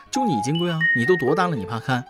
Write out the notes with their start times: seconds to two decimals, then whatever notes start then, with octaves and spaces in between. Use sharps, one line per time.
0.15 G#5
0.55 F#7
0.81 A#6
1.28 A4